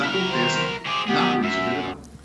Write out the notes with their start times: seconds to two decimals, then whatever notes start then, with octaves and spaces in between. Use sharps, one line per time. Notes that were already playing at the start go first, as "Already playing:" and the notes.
0.03 E4 A#4
0.32 D#3 C5
0.86 C4 G#4 D6
1.08 D#3 B3 G4 G#4
1.43 F#2 E5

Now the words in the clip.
acontecem na Polícia Federal.